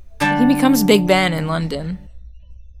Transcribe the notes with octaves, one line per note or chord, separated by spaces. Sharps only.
D3 G3 D4 D5 G5 A5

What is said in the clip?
He becomes Big Ben in London.